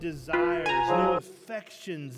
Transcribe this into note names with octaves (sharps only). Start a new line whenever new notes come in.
F4 B4
G#5 A#5
G#2 F3 F#3